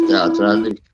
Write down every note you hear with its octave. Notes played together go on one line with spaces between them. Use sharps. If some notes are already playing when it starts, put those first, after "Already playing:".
Already playing: E4
E4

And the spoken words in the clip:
teatralnych